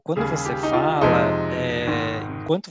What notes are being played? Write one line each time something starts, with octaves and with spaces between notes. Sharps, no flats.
D#2 C#3 G3 G#4
G4
D#4
F4
F2 C3 F3 G#3 D#4
G#1 G#2 D#3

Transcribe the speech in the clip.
quando você fala, é, enquanto